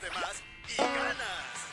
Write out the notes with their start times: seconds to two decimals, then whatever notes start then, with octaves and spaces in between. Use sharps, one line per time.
0.79 C#4
0.81 B3
0.84 C#5